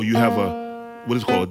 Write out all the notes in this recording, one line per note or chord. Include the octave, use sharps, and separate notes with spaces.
A#3
B3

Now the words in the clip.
you have a, what is it called,